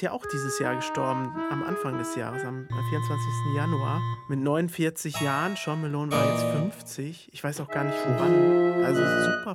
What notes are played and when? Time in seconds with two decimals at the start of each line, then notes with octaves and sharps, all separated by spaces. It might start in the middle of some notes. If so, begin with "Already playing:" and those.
0.23 G#4
0.63 D#4
1.34 E4
1.69 G#4
1.92 E4
2.32 G4
2.70 A#2 C6
5.14 E5 G#5 A#5 C#6
6.11 A#2 E3 A#3 D5 D#5 C#6
7.70 D#4 G#4 E5
8.18 F3 F4
8.94 A#1 D#5 F#6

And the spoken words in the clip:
ja auch dieses Jahr gestorben, am Anfang des Jahres, am 24. Januar, mit 49 Jahren. Sean Malone war jetzt 50. Ich weiß auch gar nicht woran. Also super